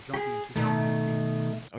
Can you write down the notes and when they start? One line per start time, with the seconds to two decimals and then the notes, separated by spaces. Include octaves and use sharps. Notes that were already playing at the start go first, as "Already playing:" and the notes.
0.14 G4 G#4
0.56 B2 D#3 A3